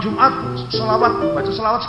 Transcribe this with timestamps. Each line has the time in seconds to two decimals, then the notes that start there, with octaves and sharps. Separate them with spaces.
0.09 A2 G4
0.25 E3
0.42 B2
0.73 B2 A4
0.90 F#4
1.00 A4
1.05 A2 G4
1.21 E3 D5
1.37 A2 G4